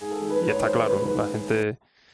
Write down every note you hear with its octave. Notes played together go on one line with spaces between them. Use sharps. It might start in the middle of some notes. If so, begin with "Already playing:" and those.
Already playing: G#2 G#4
A4
D#3 G#3
B4
G#2 C#5
C5
D#3 G#3
B4
G#2 B4